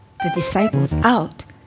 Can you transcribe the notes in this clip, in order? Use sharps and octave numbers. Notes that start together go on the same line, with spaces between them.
G5
C5
E5
C#3
D#2